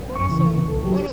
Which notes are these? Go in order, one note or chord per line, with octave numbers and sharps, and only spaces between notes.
F#2 C#6
C#3 E3
C2 A4
F#3 G4